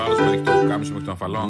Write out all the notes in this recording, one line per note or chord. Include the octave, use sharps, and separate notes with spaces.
A4
D3 G4 B4
G4 B4
D3